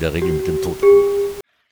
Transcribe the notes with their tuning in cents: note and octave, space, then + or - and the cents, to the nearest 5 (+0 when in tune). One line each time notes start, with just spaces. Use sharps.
G4 -45
G4 +40